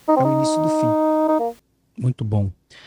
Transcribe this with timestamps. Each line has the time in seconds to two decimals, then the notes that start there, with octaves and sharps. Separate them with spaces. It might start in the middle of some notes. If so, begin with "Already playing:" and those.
0.08 D#4
0.16 C4
0.25 D#4
1.28 D#4
1.39 A#3